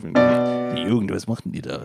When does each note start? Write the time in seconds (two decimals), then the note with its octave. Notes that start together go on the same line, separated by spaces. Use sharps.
0.15 B2 D5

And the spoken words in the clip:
Bin ich, die Jugend, was machten die da?